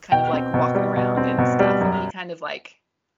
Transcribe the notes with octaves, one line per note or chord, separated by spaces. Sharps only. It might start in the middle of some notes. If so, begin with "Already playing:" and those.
B2 G5
C4
B2
G3
B2
C4
B2
G3
F#2